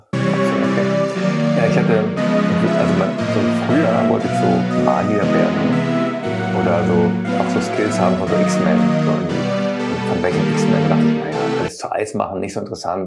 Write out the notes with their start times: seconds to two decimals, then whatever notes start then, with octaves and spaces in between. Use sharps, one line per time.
0.13 C3 E3 G3 C#5
0.63 D5
1.15 D#3 F#3 A#3
2.16 C#3 F3 G#3 B3 D#5
2.67 E5
3.18 A2 F3 A#3 D#5
3.70 E5
4.20 B2 F#3 B3 F5
4.71 D#5
5.22 C3 E3 G#3 B3
5.72 E5
6.23 A2 F#3 A#3 F#5
7.25 A2 F#3 B3 F5
7.76 E5
8.27 D#3 F#3 A#3 D#5
8.78 D#5
9.29 B2 G3 B3 D5
9.79 A4
10.31 D#3 G3 A#3
11.32 C3 E3 A3 A4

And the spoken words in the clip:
Kapsel, okay. Ja, ich hatte, also man, so früher wollte ich so Magier werden oder so auch so Skills haben von so X-Men, so irgendwie. Und von welchen X-Men, da dachte ich, naja, alles zu Eis machen, nicht so interessant